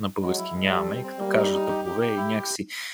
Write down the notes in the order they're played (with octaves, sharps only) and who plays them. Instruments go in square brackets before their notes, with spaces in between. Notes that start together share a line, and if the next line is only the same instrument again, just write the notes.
[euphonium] F#3 [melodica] G#3
[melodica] E4
G#3
[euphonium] G3 [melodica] A4
[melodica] C4
C4
[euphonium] G3 [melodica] A#3
[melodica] D#4
D#4
G4
G4
G4
E4
G4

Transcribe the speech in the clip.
на български нямаме, и като кажа дробове и някакси